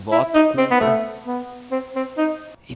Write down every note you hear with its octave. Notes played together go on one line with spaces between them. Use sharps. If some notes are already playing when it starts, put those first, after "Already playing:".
E4
D#4
C4
B3
A3
B3
C4
C4
D#4